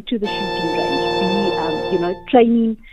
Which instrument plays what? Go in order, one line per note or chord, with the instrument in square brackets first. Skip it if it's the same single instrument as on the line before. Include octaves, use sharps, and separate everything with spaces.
[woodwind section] D#2 A#2 F3 [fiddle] A5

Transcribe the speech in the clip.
to the shooting range, be, um, you know, training.